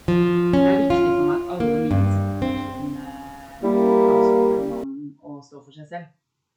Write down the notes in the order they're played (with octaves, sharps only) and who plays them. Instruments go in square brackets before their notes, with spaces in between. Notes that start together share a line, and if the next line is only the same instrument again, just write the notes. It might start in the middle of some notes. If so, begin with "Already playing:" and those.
[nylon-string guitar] F3
C#4
F4
A#3
G2
C4
[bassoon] G3 [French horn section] A#3 [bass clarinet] E4